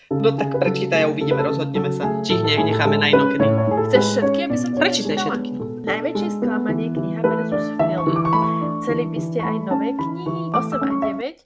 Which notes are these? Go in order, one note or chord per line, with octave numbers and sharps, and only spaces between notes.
C#3 A4
C#3 G#4
B4
F#3 A4
A3 G#4
C#3 A4
B4
A4
C#3
F#3 A4
A3 G#4
A2 A4
A4
A2 G#4
A4
G#3 A4
C#4 B4
A2 C#5
C#5
A2 G#4
A4
G#3 B4
C#4 C#5
B2 D5
D5
D4 C#5
G#3
B3
B2 A4
D4 A4
G#3
B3
E3
E3
A3 B4
D4 D5
E3 E5
C#6
E3
D6
C#6
A3 B5
C#6
D4
E3
E3
C#6
A3 B5
C#4 A5
E3 B5
E3 C#6
A3 D6
E6
C#4
C#6
E5